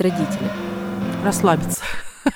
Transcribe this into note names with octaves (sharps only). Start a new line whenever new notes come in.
A2 G3 C4 F5
D#5
D5
D#5
F4
A2 F3 A3 C4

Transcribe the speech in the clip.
родители? Расслабиться.